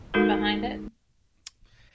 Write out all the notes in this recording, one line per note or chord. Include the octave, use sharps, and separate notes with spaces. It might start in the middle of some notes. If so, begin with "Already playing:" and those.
G#3 D#4 F#4 A4 A#4